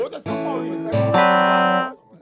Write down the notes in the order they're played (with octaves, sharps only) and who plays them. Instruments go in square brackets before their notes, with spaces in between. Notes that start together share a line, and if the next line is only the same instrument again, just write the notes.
[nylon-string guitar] E3 A3 C#4
[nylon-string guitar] A2 C3 G3 [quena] D5
[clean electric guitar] F#3 B4 [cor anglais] C4 [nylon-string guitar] A5